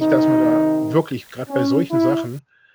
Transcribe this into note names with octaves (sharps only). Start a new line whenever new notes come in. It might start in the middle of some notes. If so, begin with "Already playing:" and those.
Already playing: C3 D#3 D#4
C#4
E4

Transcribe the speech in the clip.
ich, dass man da wirklich gerade bei solchen Sachen